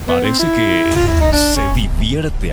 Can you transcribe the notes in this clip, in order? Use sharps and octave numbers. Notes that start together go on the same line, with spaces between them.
B3
C4
E4
F4
E4
D#4
D4
C#4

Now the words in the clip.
Parece que se divierte